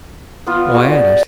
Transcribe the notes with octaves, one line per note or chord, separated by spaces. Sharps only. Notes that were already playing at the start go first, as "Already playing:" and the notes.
B3 F4
F#4 G#4 D5